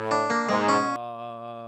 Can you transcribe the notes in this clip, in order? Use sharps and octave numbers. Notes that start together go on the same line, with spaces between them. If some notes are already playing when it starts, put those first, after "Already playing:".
Already playing: A2
D4
A#3
G#2 G#3
C#4